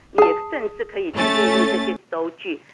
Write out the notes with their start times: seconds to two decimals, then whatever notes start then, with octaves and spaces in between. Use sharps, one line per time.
0.18 G#4 A5
1.16 A3 C#4 A6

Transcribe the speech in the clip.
你也甚至可以去列印这些收据。